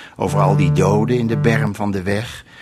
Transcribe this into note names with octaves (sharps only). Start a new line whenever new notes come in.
D3
D3